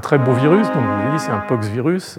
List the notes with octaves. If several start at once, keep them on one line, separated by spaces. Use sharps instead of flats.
G#3 C4 D#4